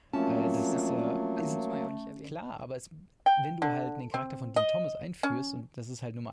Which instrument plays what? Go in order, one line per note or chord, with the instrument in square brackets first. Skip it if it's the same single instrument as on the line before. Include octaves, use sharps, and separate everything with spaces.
[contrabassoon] F2 [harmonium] F#3 A#3 [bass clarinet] A3 [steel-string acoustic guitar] C#4 A5
[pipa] G5
D3
C4
D#5
C#4